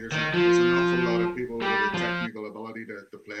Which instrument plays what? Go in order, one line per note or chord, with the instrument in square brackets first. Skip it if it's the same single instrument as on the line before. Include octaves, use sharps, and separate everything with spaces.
[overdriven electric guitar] D#3
F3
G3
F3